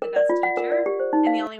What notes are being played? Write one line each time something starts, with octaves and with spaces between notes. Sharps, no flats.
A#4
D5
F4
F#5
A#4
D5
G4
C5
D#4
F5